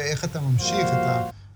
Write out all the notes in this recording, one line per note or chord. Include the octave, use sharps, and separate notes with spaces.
F3 G3 A#3 F#4 C5 F5